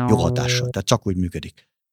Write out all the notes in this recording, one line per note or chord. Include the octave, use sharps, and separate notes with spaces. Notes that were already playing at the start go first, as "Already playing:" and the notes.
Already playing: B2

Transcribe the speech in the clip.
Jó hatással. Tehát csak úgy működik.